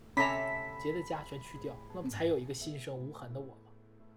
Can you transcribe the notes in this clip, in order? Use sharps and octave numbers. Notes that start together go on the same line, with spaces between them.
C3 C#4 A4 E5 A#5 B5 B6